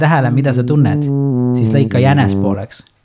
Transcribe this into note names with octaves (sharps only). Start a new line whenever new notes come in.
D3
B2
D3
C#3
B2
A2
G2
G2